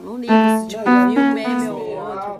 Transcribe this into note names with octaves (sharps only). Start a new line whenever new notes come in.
A3
B3
C#4
B3